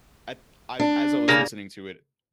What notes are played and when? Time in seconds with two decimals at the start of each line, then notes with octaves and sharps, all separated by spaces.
0.79 D4
1.28 C#3 A#3